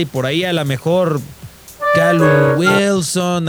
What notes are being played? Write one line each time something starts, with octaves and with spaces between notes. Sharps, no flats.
D5
D4 D#4 G#4 A#4 B4 C#5
F2 C3 D#3 D4 F6